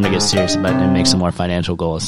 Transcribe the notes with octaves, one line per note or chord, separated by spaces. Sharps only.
G#2 D3 G#3
G4 D#5
D4
F#2 C3 C4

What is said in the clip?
gonna get serious about it and make some more financial goals.